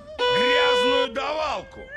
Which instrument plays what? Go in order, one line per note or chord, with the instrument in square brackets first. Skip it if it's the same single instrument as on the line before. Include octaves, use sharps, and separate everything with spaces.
[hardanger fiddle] B4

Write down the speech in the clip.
грязную давалку.